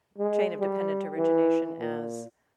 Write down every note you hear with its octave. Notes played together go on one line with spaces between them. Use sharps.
G#3
G3
E3
A#2